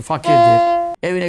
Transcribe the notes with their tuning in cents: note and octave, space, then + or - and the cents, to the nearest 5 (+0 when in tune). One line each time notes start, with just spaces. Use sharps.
F4 -30